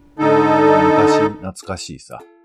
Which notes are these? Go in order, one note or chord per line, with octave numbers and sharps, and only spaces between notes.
D3 D#4 A4